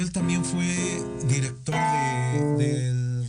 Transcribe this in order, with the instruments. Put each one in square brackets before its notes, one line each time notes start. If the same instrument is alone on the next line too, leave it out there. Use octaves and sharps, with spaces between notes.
[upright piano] F2 C3
C3 F3 G#3
[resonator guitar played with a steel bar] A3 B3 [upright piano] F5 C7
[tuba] D3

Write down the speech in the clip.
él también fue director del